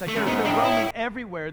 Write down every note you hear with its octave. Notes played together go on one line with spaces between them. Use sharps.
A3
F#2
G#2 B3
A2 D4
E4